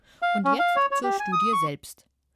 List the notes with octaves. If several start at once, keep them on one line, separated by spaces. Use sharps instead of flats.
F5
C#4
F5
C#5
C#5
G4
G#5
D#6
C#6